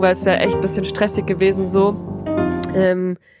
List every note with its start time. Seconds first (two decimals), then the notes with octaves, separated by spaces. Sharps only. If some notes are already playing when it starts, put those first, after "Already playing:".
Already playing: F2 G3
0.22 F2
0.45 A#4
0.53 D#2 G4
0.83 G3
1.14 D#2
1.45 G1
1.76 F3
2.07 G1
2.26 D#4
2.37 F2 F4
2.69 D#3